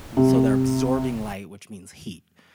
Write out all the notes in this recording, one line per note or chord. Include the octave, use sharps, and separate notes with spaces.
C3